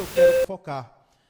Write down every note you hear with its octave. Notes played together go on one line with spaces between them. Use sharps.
C5